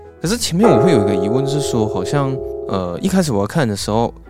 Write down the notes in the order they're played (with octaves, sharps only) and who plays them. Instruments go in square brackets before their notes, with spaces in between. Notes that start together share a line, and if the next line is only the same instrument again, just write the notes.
[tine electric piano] F4 G4 G#4 C#5 E5 F5